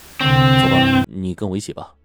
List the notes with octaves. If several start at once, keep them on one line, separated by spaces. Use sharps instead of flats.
C2 D3 C4
G2 E3